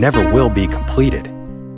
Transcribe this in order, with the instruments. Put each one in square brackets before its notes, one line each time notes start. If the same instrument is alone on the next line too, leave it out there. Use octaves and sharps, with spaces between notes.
[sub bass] B1 [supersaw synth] D#4